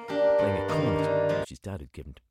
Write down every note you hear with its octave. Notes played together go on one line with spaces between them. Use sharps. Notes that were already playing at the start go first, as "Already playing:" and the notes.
Already playing: A#3
D4 G4 A#4
G2
D#3 A#3 D#4 A#4
D3
F3 G#3